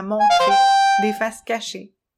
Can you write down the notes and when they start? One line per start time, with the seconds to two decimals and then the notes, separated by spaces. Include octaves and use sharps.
0.20 G#5
0.30 F5
0.40 C5
0.50 G5